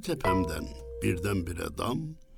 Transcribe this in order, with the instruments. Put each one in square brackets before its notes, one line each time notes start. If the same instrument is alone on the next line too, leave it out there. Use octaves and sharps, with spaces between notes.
[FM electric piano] B1 A#4 [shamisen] E5 B5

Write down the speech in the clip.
tepemden birdenbire dam,